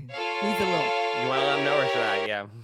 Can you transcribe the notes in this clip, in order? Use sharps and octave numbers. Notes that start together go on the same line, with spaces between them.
F4 A4 C#5 F5
E4 G4 A#4 C#5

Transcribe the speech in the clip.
needs a little. You want to let him know, or should I? Yeah.